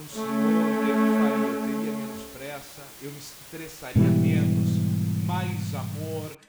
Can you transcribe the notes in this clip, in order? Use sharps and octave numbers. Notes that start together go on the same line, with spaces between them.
A3 C#4
G#2 B2 E3 G3